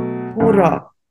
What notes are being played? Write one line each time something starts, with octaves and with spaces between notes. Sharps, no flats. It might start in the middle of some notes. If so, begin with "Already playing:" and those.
Already playing: B2 F#3 A3
C#2 C#3 F3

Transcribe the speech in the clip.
ほら。